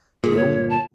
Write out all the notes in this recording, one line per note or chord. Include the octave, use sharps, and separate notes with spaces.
G1 A#2 G#4
C#5
A5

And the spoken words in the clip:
de un,